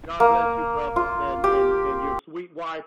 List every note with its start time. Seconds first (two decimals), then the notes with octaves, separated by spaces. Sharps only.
0.20 A#3
0.96 F4
1.44 G4